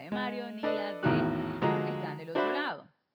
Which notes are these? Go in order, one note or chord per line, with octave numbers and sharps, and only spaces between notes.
G#3
D4 A4 B4 D5 D#5
G#1 E2 A2 D#3 F#4 F#6
D3 F3 G#3 F#4 D#5 A#5
D4 F#4 C5 D5 E5 B5